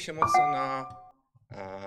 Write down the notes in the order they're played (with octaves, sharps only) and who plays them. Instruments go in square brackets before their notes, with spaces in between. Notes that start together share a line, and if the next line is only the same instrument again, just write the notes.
[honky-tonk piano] D6
[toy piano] F#5